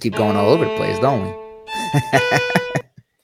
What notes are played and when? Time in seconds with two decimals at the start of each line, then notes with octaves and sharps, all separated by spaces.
0.12 A3
1.67 A5
2.12 B4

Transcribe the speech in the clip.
keep going all over the place, don't we?